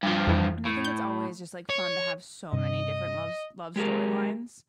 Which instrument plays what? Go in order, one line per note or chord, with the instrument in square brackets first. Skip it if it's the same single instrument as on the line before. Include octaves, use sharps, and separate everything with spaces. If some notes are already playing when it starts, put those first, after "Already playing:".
[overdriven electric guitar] G2 F3
[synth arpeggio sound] F2 E3
[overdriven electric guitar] A2
[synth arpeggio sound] G6
[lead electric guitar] C#5
[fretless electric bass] G2 C3 [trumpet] D#5
[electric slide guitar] G#3 G4 G#4 A#4